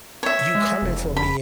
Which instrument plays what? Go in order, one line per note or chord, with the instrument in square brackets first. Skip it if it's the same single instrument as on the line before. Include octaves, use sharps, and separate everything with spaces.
[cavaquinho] C#5 E5
[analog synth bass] G#3
F1
[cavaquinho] B5